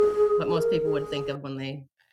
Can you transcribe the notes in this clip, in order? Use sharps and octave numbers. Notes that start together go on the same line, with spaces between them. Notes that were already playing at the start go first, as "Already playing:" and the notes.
Already playing: G#4
G#4
A#4
G#4